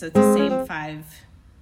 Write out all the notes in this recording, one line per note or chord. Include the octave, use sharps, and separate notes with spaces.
G#3 C4
C#4
C4